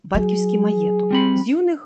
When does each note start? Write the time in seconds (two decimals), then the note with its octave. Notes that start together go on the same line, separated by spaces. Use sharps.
0.15 F#3 G#4
1.11 G3 C4 B5